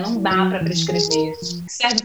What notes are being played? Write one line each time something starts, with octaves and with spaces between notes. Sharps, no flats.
E4
F#3
E3
G#4
A#4
F3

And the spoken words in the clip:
Não dá para prescrever. Serve